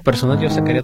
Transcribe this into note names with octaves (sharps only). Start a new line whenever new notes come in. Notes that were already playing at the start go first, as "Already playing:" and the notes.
B3
G#2
D#3